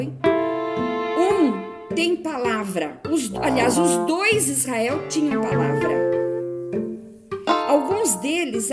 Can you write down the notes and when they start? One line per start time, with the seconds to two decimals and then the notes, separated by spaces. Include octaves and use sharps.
0.24 E4 F4 A4
3.33 B1
3.74 F3
4.89 D3 C#4 G4
5.31 A3 A4
5.52 C#3
5.81 C3 F4
7.47 D#4 F4 A4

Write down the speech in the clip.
hein? Um tem palavra. Os, aliás, os dois Israel tinham palavra. Alguns deles